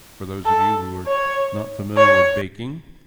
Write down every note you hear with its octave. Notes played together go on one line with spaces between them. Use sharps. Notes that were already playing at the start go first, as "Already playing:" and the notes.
A4
C#5
C#5